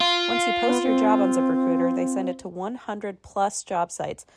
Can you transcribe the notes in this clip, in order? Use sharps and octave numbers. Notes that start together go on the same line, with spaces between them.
F4
B3
C4